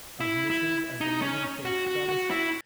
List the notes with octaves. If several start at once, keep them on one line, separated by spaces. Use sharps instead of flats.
E4
E4
D#4
C#4
F#4
F#4
F#4
E4